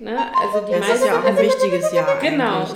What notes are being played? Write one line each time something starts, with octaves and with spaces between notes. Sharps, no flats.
A#5
C6
D#5
C5
A#4
C5
A#4
C5
C#5
C5
C5
C#5
D#5
C5
C#5